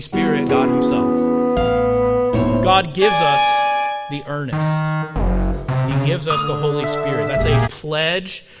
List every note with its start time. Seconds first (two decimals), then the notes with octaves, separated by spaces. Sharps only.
0.13 E2 G3 F#4
0.49 B3 C#4 F#4 G#4
1.57 A1 F5
2.33 D1 B1 A2 C3 A#3 E4 C5 C#5
2.99 D5 G#5
4.52 D#3
5.16 F#1
5.68 C3
5.91 C#3
6.30 D3 D#6 F7
6.84 E5
7.36 E1 A#1 A#3 G4 G#4